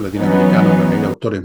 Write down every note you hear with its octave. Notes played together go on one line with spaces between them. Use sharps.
E3 F#3 B3 C#4 D#4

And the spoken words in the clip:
latinoamericano, para ir a autores